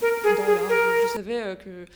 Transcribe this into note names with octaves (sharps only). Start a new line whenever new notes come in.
A#4
G#4
G#4
A#4